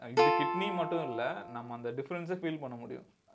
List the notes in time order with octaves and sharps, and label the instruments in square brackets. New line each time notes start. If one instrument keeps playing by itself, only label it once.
[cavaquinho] F4 A4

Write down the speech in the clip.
இது கிட்னி மட்டும் இல்லை நம்ம அந்த டிஃப்ரென்ஸை ஃபீல் பண்ண முடியும்.